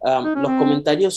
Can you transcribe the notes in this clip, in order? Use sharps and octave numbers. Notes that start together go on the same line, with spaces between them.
D#4
C#4
C4